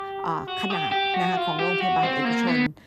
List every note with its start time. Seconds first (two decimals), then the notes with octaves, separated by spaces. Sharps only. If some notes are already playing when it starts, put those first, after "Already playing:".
Already playing: G4
0.48 F#4
0.70 G4
0.92 G4
1.14 F#4
1.37 F4
1.59 G4
1.80 F#4
2.03 C4
2.25 A#3
2.47 B3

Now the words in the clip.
อขนาดนะคะของโรงพยาบาลเอกชน